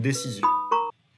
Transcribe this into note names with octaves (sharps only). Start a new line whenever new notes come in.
B4
D#4 B5 D#6
A#4 A#5 C#6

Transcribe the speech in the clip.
décision.